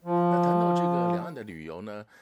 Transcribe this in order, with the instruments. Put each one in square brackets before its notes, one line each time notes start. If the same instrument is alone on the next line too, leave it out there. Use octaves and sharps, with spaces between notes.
[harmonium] F3